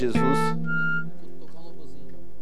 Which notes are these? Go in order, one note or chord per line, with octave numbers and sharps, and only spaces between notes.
E3 A#3 A4
F6